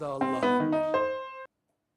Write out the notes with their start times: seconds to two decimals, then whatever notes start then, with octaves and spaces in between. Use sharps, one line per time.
0.21 C4
0.43 B3
0.60 D#3
0.72 D#4
0.94 C5